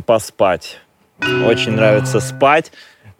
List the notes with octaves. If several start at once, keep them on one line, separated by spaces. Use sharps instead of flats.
C3 D4 F#4 F#6 D#7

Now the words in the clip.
поспать. Очень нравится спать.